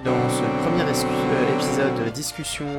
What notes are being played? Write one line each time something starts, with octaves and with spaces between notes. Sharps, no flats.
B2 D3 F#3 C4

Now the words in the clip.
dans ce premier euh, épisode discussion